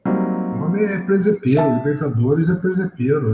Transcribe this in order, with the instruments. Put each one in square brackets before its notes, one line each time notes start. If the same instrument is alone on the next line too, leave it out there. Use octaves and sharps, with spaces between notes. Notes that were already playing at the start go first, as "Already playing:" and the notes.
[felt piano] F#3 G3 A#3 C4 D#4
E5 A5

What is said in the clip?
O homem é presepeiro, Libertadores é presepeiro.